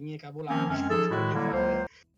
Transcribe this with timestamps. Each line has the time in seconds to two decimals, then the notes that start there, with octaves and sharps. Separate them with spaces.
0.50 D#3 F3 A#3 C4 C#4
0.70 F#2 G#3 C4 C#4
0.90 F3 D#4 G#4 A4
1.11 A2 D#3 G#3 E4 F#4
1.34 D3 F#3 G3 A#3 E4
1.53 C#2 F#3 A#3 C5